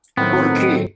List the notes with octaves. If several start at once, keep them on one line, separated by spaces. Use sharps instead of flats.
A2 D#3 F#3 B3 C4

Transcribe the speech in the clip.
¿Por qué?